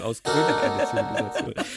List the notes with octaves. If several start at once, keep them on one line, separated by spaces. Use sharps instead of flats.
D#4 F#4 A4 A#4 D5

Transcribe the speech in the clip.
aus Gründen eine Zivilisation.